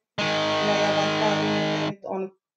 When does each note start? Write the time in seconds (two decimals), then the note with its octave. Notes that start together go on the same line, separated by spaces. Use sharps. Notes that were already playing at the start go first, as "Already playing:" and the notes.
0.19 D#3 G#3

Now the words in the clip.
ja, ja vaikka ringette nyt on